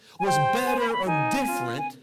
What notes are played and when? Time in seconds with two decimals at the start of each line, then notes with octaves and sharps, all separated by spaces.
0.20 G#5
0.26 C5 G5
0.67 G#5
0.80 B5
0.89 G#5
0.93 B5
1.07 D#4 G#5
1.48 F4
1.78 G#5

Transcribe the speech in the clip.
was better or different